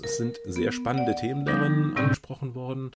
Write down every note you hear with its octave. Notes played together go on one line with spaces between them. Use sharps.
A#4
B3
D5 F#5
F3 G3 B3 D#4 D6 G6
A2 C3 G3 C4 D5 G6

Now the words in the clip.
Es sind sehr spannende Themen darin angesprochen worden.